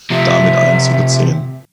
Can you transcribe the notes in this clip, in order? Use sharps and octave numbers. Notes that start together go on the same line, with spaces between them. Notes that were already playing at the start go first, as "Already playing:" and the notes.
C3 F3 E5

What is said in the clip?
damit einzubeziehen.